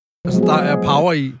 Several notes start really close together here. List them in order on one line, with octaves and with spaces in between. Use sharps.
F3 F#3 G#3 B3 G#4